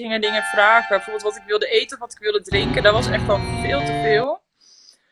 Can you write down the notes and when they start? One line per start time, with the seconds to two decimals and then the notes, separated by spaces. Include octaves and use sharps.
0.24 F5 G5 A5
2.52 D1 G#1 C#3 G3 F#4
2.94 E1 A#1 G#2 B2
3.31 F5 A#5
3.80 D3